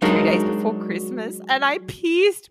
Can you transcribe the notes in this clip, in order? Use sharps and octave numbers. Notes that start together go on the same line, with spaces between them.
F#3 G#3 D4 D#4 A#4